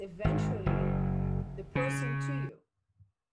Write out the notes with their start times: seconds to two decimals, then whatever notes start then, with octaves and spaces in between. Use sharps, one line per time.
0.24 G#1
0.66 F#1
1.75 C#3